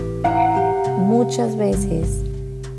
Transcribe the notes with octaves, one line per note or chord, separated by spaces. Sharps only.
F5 F#5 A#5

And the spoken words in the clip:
muchas veces